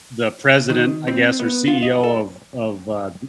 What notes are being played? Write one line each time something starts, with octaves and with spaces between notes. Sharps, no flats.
D#3
C4
B3
F4
D#5
A4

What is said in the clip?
the president, I guess, or CEO of of uh,